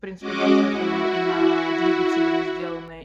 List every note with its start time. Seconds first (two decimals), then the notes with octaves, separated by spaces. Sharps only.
0.20 G#3 C#4 F#4 D#5 D6
0.70 E4 F#4